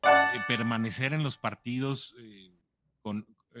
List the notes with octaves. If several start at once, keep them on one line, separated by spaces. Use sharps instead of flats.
D5 F#5 A5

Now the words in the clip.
eh, permanecer en los partidos con,